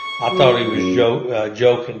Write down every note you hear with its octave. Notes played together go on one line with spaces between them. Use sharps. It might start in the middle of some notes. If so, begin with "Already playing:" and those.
Already playing: C#6
F#3
F#2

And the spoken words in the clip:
I thought he was jo- uh, joking.